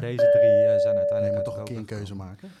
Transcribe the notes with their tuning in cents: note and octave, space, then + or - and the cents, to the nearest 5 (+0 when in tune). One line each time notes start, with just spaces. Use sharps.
D5 -25